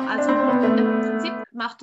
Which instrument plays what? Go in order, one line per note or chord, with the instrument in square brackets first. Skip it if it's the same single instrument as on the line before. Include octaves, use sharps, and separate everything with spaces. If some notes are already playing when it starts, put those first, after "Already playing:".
Already playing: [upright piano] C4
D4
C4
B3
A3